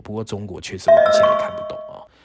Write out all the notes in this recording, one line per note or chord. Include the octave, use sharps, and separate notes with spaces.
E5
D#5
E6
D#5
C#6